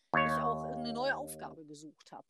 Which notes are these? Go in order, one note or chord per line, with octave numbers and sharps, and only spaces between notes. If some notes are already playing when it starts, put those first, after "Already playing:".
D#2 C#5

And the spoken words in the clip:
ich auch irgendeine neue Aufgabe gesucht habe.